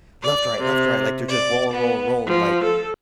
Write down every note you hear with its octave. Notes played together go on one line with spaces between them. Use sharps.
D5
C3
D5
B3
F3
A4